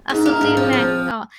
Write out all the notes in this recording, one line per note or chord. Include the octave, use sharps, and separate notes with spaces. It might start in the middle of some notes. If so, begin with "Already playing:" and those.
G#2 D#4
A#3
G#2 D4
F3 C4
F3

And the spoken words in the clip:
Alltså det, nej, ja.